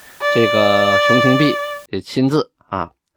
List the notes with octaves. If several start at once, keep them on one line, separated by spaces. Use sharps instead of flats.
D5